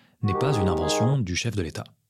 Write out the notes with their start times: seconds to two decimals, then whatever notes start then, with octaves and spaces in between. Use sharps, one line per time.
0.24 F#4
0.32 G#2 D#3 G#3 G4
0.51 G#4
0.56 G4
0.80 G#4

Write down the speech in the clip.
n'est pas une invention du chef de l'État.